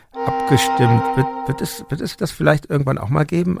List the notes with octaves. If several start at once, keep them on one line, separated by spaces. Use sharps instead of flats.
C4 A#4